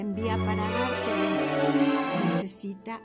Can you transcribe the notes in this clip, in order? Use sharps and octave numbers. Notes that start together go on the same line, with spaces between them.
F#2 C#6
B4 D5 A5 D#6 F6 F#6
D#4 G4 D#5 E5 C#6
D3 C#4 A4 F#5
C#5 G5 C6 E6
E3 F3 A#3 C#5